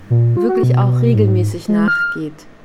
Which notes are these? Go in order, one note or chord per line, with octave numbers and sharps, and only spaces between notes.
A#2
F4
F#4
B2
G#2
G#3
F6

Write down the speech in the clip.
wirklich auch regelmäßig nachgeht.